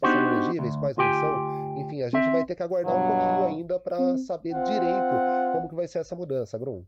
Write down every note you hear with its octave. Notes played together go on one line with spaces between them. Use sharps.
B3 D4 D#4 F#4 G4 C5
D2
D2 F4 G4 G5 G#5
C4 E5
G2 B2 F#3
C4
C4 F4 F#5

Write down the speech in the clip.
que são elegíveis, quais não são, enfim, a gente vai ter que aguardar um pouquinho ainda para saber direito como que vai ser essa mudança, Grum.